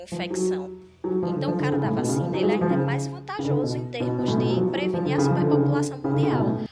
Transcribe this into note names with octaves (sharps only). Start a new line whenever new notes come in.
F3
F#3
F#3
F3
D3
F3
D3
C#3
A2
B2
C#3
F3
F#3
G#3
F#3
F3
C#3
C#3
D3
B2
B2
B2
A2
B2
F#3
F3
F#3
F3
D3
C#3
F3
D3
C#3
D3
C#3
D3
C#3
B2
A2